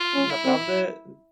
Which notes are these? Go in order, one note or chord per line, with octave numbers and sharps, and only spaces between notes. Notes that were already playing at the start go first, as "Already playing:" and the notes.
Already playing: F4
C#4
E4
C4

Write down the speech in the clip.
naprawdę,